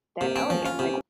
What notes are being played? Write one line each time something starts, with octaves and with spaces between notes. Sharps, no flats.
C3 A#3
C4 C#4
F3
C#4
F4
C3 C4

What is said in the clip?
that elegant like